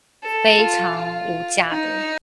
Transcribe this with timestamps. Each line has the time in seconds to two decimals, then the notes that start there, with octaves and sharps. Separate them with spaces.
0.23 A4
0.59 F4
0.95 F4
1.67 D#4